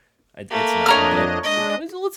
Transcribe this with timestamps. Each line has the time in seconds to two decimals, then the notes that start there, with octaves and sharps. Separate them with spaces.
0.51 A3 A#3
0.86 F2 D4 C#5 D#5 A#5 F6
1.44 G#3 D4 D#5